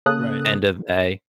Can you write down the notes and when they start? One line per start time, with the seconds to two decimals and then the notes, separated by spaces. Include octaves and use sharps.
0.06 C#3 A#3 A4 D#6 F#6